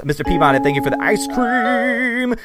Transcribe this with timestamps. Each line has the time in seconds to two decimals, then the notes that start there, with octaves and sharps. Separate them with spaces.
0.25 C#4 A4 G#5
1.30 E5 F#5
1.65 C#5